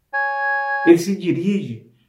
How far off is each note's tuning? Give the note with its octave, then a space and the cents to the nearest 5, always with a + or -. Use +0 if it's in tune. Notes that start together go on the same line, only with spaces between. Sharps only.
C#5 +0 G#5 +0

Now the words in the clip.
Ele se dirige